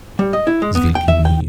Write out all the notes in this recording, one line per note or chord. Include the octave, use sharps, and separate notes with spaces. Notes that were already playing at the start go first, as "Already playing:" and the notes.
G3
D#5
E4
G#3
B3
G5
E5
G5